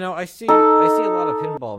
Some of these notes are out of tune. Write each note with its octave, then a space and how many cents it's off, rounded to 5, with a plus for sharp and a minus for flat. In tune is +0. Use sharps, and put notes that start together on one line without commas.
D#4 +0 A4 +0